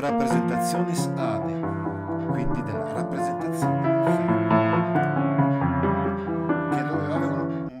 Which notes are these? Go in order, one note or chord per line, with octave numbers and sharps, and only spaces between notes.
A#3
F3
F4
F3
C#3
E4
E3
G2
G2
E3
C#3
D4
A3
F3
F4
E3
C#3
E4
F3
A2
A2
F3
D3
C#4
C#3
F2
G3
G3
E3
D4
D3
G2
C#4
E3